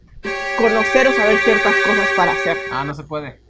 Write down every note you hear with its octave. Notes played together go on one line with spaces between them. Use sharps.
G4 C#5